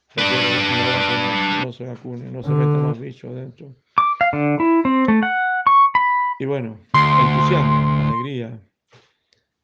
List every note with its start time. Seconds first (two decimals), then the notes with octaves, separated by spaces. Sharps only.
0.18 D4 B4
2.46 D3
3.98 D6
4.21 F5
4.33 D3
4.60 E4
4.85 C4
5.08 A3
5.23 F#5
5.67 C#6
5.95 B5
6.94 D2 C6